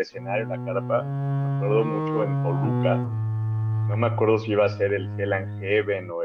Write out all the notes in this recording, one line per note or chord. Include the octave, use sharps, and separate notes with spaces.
B2
C#3
D#3
C#3
B2
A2
G#2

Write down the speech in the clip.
escenario, la carpa, me acuerdo mucho en Toluca, no me acuerdo si iba a ser el Hell and Heaven o